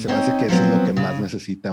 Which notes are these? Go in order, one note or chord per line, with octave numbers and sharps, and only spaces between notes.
C4 C#4 D#4 D#5
F3 F#3 B3 C4
C#3